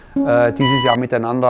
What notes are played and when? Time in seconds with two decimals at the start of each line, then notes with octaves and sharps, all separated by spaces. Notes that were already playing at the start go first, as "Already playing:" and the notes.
0.16 C#4
0.62 B5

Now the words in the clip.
äh, dieses Jahr miteinander.